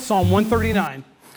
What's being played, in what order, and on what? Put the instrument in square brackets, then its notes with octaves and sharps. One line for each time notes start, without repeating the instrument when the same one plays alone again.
[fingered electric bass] G2
A3
F1
G3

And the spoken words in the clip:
Psalm 139,